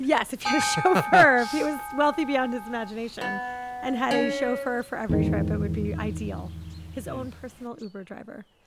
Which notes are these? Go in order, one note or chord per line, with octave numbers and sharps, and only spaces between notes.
G#5 A5 D#6 G6 C#7
B3
C#4
E2 G#2 D#3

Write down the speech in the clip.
Yes, if he had a chauffeur, if he was wealthy beyond his imagination and had a chauffeur for every trip, it would be ideal. His Hmm. own personal Uber driver.